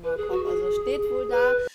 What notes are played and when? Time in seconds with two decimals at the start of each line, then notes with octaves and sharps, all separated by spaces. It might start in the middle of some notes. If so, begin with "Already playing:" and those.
0.04 B4
0.17 G#4
0.31 F#4
0.45 G#4
1.02 G#4
1.30 B4